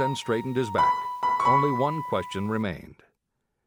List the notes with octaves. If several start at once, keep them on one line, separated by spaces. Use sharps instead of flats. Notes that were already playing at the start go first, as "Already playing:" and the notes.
Already playing: A#5
B5
B5
C#6
B5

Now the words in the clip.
and straightened his back. Only one question remained.